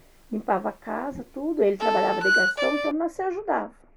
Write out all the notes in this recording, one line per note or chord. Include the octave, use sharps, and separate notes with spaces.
A4
F#6
D5